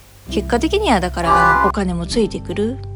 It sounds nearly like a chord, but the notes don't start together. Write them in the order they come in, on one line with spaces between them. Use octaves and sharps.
C#4 G4 F4 B4